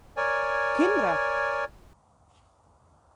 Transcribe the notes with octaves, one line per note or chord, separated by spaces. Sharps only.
A#4 C#5 D5 G#5